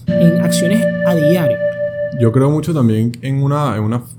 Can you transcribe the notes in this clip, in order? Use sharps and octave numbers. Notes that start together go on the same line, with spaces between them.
F3 A#3 D5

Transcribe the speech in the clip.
en acciones a diario. Yo creo mucho también en una, en una